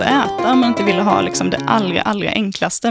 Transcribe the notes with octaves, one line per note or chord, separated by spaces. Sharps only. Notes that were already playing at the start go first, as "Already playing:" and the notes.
Already playing: F3
G2 A4
G4
A#3 F4
F4
G2 E4
E4
G3 F4
C#3 F4
C#3
C#3
E2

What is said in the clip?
och äta om man inte ville ha liksom, det allra, allra enklaste.